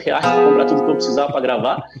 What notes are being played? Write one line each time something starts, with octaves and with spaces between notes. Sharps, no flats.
F3 B3 G#4